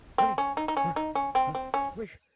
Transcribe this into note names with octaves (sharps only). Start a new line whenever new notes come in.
C4
C#4
D#4
D#4
C#4
D#4
C#4
C4
C4
C#4